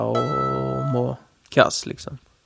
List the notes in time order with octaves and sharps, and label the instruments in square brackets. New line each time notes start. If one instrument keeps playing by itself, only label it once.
[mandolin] E5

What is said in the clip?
och må kass liksom.